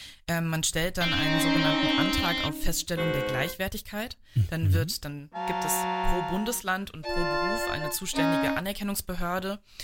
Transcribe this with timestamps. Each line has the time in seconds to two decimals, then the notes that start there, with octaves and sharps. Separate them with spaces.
1.02 C4 C#4 D#4
2.97 G#2 B2 F#4 C5
5.35 F#3 F5 A5 A#5
7.04 F4 D5 A5
8.13 C#4 D#4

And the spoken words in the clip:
Ähm, man stellt dann einen sogenannten Antrag auf Feststellung der Gleichwertigkeit. Dann wird, dann gibt es pro Bundesland und pro Beruf eine zuständige Anerkennungsbehörde.